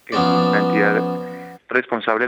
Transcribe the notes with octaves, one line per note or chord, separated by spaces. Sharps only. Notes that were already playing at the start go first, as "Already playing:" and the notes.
F3 B3 C#4 C5 D5